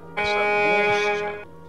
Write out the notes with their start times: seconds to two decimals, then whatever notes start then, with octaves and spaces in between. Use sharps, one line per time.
0.17 G#3